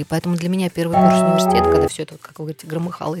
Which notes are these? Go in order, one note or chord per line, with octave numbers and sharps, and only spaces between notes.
F#3 D#5 E5 G5
E2 G#4 G5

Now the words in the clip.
И поэтому для меня первый курс университета, когда все это, как вы говорите, громыхало и